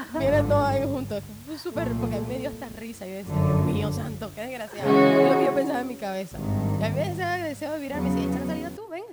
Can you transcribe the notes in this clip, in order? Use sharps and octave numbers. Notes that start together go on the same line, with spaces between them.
G#1 G2 D3 F3
C2 A#2 F3 A3
G1 F#2 D3 F3
C#3 E3 G#3 C#4 F#4
G#1 G2 D#3
E2 C#3 F#3 B3